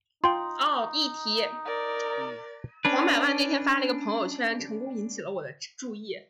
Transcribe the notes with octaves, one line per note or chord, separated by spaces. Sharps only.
D#4 F4 G5 C6
A#4 D5
C#4 D4 B4